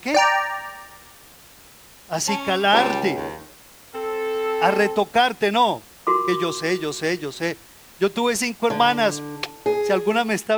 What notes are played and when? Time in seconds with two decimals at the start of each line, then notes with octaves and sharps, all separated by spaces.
0.14 D5 G5 A#5
2.28 C#4 A5
2.73 C#2 G3
3.16 D#2
3.94 C4 A4
6.07 F4 F#4 A#4 C6 D6
8.70 D3
9.66 G#4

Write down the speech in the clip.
qué? A acicalarte, a retocarte, no que yo sé, yo sé, yo sé. Yo tuve cinco hermanas. Si alguna me está